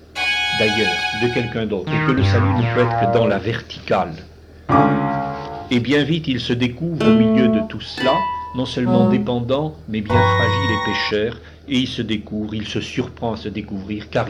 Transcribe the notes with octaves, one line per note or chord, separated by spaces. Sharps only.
F#5 G#5
D#3
G2
A#2
C#2 D3 C#4 D6
A3
A5 B5
F#3 G#3
G2 F3 B4 C#5 G5 A#5 C#6 A#6